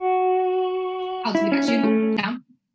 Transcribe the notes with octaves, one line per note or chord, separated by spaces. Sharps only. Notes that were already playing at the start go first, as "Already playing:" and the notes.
Already playing: F#4
E4
C#4
C#4
A3